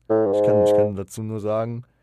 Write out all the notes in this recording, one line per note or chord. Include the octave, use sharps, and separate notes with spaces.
A2
G2
G#2